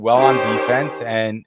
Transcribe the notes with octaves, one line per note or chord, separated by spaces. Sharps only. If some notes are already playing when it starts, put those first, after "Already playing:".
D#3 C#4 G4 C5